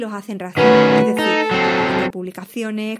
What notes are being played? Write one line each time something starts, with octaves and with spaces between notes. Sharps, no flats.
D#3 A3 C#4 F#4 B4
D#4 A4
F#3 C4